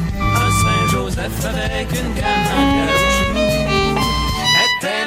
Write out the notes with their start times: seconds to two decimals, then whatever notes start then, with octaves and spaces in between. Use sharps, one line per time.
0.22 G#2 E3 D6
2.23 G#4
2.52 C#4
2.89 C#5
3.35 D#5
3.68 G4
3.98 C6
4.43 B5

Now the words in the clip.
Un Saint-Joseph avec une canne en caoutchouc. Était